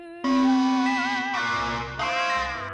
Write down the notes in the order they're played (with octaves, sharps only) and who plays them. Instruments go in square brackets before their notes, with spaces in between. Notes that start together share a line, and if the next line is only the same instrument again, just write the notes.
[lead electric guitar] A#2 B3 [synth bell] C4
[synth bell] B6 E7
[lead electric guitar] A#2 [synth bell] C#6 F#6
[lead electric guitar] D#4 C5 [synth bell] F5 C7 D7
[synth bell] A#6